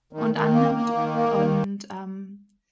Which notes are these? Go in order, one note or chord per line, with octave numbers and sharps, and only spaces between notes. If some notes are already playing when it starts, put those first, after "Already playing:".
D#3
D#3
A#3
A#3
D#3
A#3
D#3